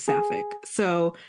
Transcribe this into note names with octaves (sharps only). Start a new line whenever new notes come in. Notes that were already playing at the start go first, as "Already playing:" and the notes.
G#4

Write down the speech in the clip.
sapphic. So